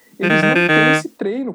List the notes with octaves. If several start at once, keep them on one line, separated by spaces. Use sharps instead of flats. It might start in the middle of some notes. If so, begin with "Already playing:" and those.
F3
D#3
D#3
F3
D#3